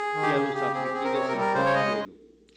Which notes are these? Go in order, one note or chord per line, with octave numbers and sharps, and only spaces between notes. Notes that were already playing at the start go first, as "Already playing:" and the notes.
Already playing: G#4
D#3
G4
C#3 G#4
C#3 G4
C4 G#4
G4
C4 G#4
A#4
C3 C#5
A#4
G3
A#4
C#3 C5
C#5
G#3 D#5